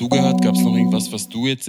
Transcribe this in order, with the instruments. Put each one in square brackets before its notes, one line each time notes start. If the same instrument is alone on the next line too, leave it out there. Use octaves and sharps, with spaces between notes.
[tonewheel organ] F#3 B3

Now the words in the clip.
du gehört? Gab es noch irgendwas, was du jetzt